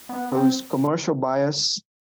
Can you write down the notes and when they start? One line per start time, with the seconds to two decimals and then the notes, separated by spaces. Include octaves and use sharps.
0.09 B3
0.32 C4